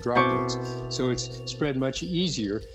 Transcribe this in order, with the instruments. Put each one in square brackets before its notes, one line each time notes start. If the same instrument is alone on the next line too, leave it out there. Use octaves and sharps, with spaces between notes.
[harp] B2 C4 E4 C5 C#6 D6